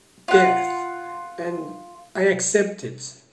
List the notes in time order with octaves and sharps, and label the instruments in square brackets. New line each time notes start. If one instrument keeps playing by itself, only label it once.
[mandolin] F4 F#5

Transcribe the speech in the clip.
death, and I accept it.